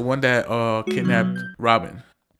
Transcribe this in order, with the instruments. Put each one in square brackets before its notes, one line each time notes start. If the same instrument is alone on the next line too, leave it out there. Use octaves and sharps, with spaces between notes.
[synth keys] F#4
F#3
G6